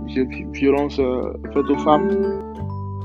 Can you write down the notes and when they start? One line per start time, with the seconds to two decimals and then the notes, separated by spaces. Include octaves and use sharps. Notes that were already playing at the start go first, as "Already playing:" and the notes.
1.56 C#4
1.65 F#4
1.74 A3
1.83 G#3
1.93 G4